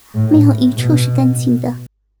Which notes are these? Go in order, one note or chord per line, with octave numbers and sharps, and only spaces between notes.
A2
B2